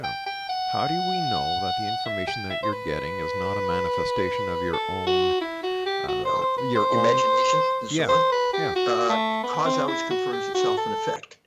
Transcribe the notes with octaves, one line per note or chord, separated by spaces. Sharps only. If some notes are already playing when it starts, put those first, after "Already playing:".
G5
G5
F#5
E5
G5
E5
C5
B4
A4
F#4
E4
F#4
G4
F#4
C5
C5
B4
C5
C5
B4
G4
F#4
A3
B3
C4
E4
F#4
G4
F#4
A4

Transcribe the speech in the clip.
down. How do we know that the information that you're getting is not a manifestation of your own, uh, Well, your own imagination and so yeah, on. yeah. uh, cause always confirms itself in effect.